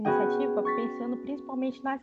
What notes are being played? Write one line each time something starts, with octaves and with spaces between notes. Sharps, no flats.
B3 C#4 F#4 G#4 D#5 G5
C#6 A6 B6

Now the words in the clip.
iniciativa pensando principalmente nas